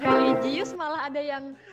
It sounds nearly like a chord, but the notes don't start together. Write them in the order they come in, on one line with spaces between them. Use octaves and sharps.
C4 G4 A#4 C5 E4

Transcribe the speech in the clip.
religius malah ada yang